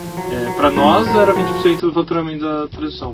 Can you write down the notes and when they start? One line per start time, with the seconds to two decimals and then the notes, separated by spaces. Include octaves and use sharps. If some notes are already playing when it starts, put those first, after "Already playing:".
Already playing: F3
0.17 F#3
0.46 F#3
0.76 G#2 C5
1.06 F#3 A#4
1.36 F3 F#4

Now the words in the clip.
É, para nós era 20% do faturamento da tradução.